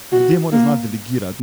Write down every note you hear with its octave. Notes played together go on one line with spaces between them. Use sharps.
F#4
A#3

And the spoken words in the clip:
ljudje morajo znati delegirati,